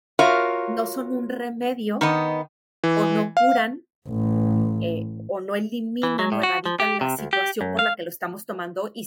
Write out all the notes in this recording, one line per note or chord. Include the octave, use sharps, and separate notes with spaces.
F4 F#4 A#4 C#5 E5 F5
D#3 B3 D#5
E3
F5
A1
E3
F#3
A2
F#4
F3
G4
C3
D2
G4
F#2
F5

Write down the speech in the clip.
no son un remedio o no curan eh, o no eliminan o erradican la situación por la que lo estamos tomando y